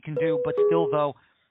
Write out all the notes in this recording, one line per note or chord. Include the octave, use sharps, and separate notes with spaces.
B4
G#4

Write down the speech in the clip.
can do. But still, though,